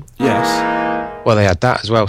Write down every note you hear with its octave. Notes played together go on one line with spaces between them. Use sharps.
E3 G#3 A#3 D#4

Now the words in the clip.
Yes. Well, they had that as well.